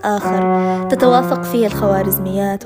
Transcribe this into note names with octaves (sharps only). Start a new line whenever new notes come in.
F#3
F3
C#2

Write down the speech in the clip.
آخر تتوافق فيه الخوارزميات